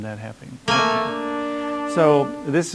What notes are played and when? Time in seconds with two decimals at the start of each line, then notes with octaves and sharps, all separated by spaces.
0.68 A3 A#3 G#5
1.08 D4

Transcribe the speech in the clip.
that happen, happening. So this